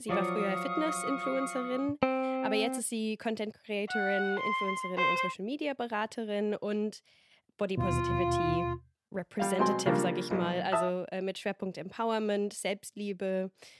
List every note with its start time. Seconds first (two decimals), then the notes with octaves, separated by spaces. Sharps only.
0.09 F3 F#3 D5 F5 C#6 D#6
2.03 C4
3.89 F#5
4.39 C6
4.97 C5
7.77 D#2 B2 F4
9.39 G3 F5
9.58 B2 F#3 G#3 C4 G#5 C6
9.86 C#3 F3 G3 A#3 D4
10.30 B1 A#2
10.72 E5 A5 D#6 E6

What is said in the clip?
Sie war früher Fitness-Influencerin, aber jetzt ist sie Content-Creatorin, Influencerin und Social-Media-Beraterin und Body Positivity Representative, sag ich mal. Also äh, mit Schwerpunkt Empowerment, Selbstliebe